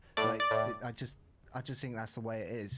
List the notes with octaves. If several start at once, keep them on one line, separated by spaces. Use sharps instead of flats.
A2 D5
D5
A2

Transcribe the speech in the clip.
Like it, I just I just think that's the way it is.